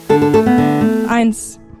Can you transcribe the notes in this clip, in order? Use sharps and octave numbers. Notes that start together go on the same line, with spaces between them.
D3 A4
A4
A3 A4
B3
D3
A3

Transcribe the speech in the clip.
Eins,